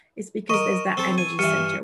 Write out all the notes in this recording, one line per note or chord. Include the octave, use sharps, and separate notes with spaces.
A#4 D#5 C#6
C4 A4
G#5
G2 E3 F6 C#7 D#7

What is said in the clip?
it's because there's that energy center.